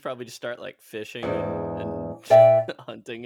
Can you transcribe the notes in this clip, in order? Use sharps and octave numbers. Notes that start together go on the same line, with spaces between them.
E2 G#2 D4
A#2 D5 E5 G5